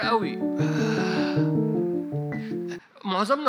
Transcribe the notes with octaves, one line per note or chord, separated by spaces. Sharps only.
A3 A6
F#3
D4
D#3
A3
F#3
D4
D#3
A3
F3
D4
D3
A3 B6
F3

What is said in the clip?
قوي. آه. معظمنا